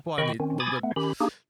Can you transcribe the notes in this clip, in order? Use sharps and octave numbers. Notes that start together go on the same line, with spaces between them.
D#3 D#5 G5 B5 C#6
D#3 C4 C#4
G#5 B5 D6 D#6 G#6 A6
A3 B3
D#3 C#4 G4 B5
A#3 D4 D#4 G4 G#4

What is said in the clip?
不然你不不，